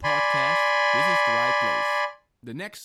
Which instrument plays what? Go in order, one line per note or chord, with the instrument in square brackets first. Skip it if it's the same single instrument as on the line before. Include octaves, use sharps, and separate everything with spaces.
[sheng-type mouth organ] D5 G#5 B5 C6